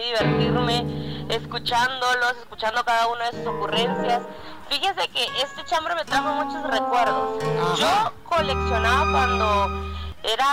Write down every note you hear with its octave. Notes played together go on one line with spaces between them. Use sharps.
D#2 D3 G#3 B3
D#3 A3
B5 C6
F#3 G3 A#4 B4 A#5
G4 A4
D#4 D#5
C#5
B3 C#4
C4
A3
D#3 A3
D#2 G3 D#6 E6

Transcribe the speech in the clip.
divertirme escuchándolos, escuchando cada una de sus ocurrencias. Fíjese que este chambre me trajo muchos recuerdos. Ajá. Yo coleccionaba cuando era